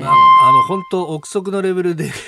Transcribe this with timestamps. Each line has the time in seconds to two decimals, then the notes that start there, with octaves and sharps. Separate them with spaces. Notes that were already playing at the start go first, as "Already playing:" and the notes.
0.08 C6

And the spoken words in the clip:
まあ、あの本当憶測のレベルで